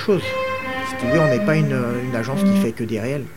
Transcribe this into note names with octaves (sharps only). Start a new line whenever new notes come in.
C5
C4
D#5
G#3
C4
G3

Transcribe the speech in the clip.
chose. Si tu veux, on n'est pas une, une, agence qui fait que des réels.